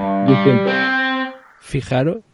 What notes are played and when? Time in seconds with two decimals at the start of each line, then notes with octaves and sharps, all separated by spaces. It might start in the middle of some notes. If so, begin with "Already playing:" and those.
Already playing: G2
0.28 G3
0.67 C4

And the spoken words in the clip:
distinto. Fijaros,